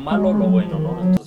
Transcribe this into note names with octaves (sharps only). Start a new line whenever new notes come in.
G#3
G#3
F#3
F3
D#3
F3
F#3